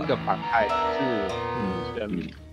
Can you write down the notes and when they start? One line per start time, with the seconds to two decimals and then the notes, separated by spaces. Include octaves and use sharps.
0.03 A2 E3
0.42 B3 A#5
0.69 D4 E4 A#4
1.29 A#2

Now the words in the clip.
三个反派都是女生，